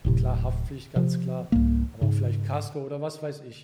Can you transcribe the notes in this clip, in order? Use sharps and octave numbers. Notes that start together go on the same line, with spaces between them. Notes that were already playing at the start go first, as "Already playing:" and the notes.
D1 A2 C3
C3 F3
C2 G#2 A#3
G#2 C#3